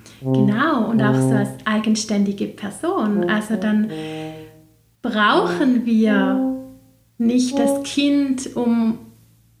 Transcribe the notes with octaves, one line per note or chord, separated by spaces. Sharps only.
C3
C3
F3
F#3
D#3
F3
C4
C#4